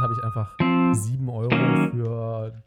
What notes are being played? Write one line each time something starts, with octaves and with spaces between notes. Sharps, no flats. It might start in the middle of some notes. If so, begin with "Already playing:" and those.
Already playing: D#6
F3 C4
D#3 F#3 A#3 C#4